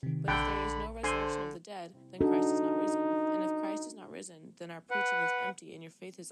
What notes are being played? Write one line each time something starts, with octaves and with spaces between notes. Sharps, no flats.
C3 D#3
A#1 D3 A4 F#5 G5 B5
D3 A4 C5 G#5 C6
D4 D#4 F#4 A4
B4 F#5